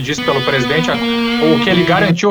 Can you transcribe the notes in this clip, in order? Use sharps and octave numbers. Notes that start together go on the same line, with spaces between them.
B3
A#3
E3
E3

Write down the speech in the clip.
disse pelo presidente, a, o que ele garantiu